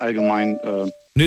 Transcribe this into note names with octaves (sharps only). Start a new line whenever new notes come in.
D#5
F#5
D5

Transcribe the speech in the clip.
allgemein. Äh, Nee,